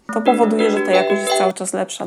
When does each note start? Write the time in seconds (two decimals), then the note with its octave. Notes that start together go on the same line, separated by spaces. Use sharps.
0.09 A3
0.26 D4 F#4 B4
0.43 A3
0.59 D4 F#4 B4
0.77 G4
0.93 B4 E5 G5
1.10 G4
1.27 B4 E5 G5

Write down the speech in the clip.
To powoduje, że ta jakość jest cały czas lepsza.